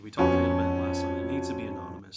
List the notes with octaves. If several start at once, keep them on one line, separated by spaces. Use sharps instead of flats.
F2 F3 B3 C#4 F#4